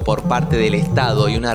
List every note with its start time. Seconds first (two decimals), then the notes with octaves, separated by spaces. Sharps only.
0.09 D3
0.24 F3
0.39 D#3
0.50 D#3
0.60 F3
0.70 F3
0.81 D#3
0.92 A#2
1.01 C3
1.12 C3
1.18 D3